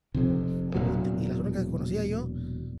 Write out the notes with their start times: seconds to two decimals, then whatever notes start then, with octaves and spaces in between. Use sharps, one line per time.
0.14 F1 F2 C3
0.74 E1 A#2 F#3